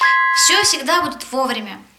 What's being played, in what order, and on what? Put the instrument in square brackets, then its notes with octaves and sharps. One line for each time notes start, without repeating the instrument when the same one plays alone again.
[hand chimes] C6 G#6 B6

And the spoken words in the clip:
Все всегда будет вовремя.